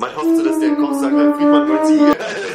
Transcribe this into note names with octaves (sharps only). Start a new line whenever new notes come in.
E4
D#4
D4
D4
C#4
D4
D4
D#4
D4